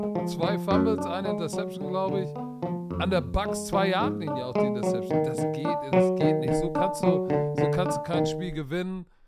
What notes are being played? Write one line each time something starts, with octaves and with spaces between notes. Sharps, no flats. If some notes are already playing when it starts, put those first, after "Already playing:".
Already playing: G#3
F3
F3
F#2
D4
G#3
F#3
D3
D3
B3
F3
F2
F2
G#3
F3
G#2
D4
G#3
F#3
D#3
D#3
D4
F#3
D#3
D#3
D4
F#3
D3
D3
D4
D#3